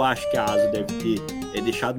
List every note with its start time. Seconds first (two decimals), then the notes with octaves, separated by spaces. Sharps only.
0.16 D5
0.35 B3
0.47 D5
0.59 C#4
0.75 D2
0.89 A#3
1.00 F3
1.16 D#3
1.28 C4
1.42 G#4
1.57 F#4
1.73 G#4